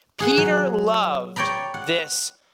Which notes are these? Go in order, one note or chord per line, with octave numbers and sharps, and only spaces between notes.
G#4 F#5
F#3
C#5 D5 G5 A#5 B5
F#5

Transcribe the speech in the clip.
Peter loved this